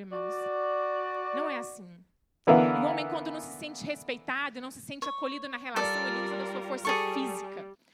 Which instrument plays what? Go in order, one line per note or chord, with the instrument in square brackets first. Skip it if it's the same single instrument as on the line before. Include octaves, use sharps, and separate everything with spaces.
[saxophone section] F#4 D5
[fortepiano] D3 E3 B3 A#4 E5 F5
[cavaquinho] C#5
[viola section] G3 F4 A#4 [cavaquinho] A4 D5
[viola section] G3 [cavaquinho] G#4 A4 C#6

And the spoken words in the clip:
irmãos. Não é assim. E o homem, quando não se sente respeitado, não se sente acolhido na relação, ele usa da sua força física